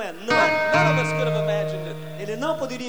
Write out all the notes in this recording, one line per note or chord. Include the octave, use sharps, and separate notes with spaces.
D#4
D#3